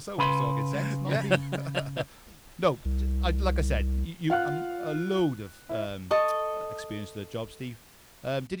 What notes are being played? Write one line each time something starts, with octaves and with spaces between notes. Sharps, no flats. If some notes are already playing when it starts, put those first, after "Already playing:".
C#3 B4 B5 C6
C2
F4 F5 F#5 F#6
E4
A4 D#5 C#6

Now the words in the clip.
someone was talking sense, not me. no, j- I, like I said, you, you um, a load of um, uh, experience to the job, Steve. Um, did